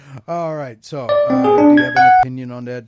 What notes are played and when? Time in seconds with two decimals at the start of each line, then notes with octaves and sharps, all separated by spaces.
1.09 D5
1.30 C4
1.44 G#4
1.58 D4
1.77 G#6
1.97 F#5